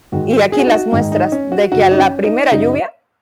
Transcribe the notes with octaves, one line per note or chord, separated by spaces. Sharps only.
G#2 D#3 G#3 F#4
G#4
F#4
D#4
F#4
G#2 D#3 G#3 D#4
D#4
C#4
F#4
F#2 C#3 F#3 F#4
D#4
C#4
D#4
F#2 C#3 F#3 D#4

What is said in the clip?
y aquí las muestras de que a la primera lluvia,